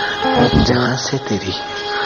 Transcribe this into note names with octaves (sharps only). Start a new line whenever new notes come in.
C4 A4
B2 D3 A#3 B3
A1 D2
B2